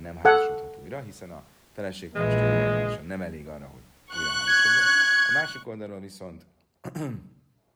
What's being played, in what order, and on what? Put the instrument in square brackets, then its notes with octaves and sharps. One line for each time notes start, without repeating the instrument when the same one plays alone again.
[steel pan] A4 F#5
[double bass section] A#1 E3 [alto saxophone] G#3
[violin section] C#6 F#6
[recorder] G#6